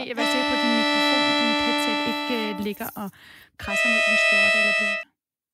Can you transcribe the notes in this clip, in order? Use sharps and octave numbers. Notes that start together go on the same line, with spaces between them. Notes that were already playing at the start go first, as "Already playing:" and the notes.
D4 E5
D#5 E5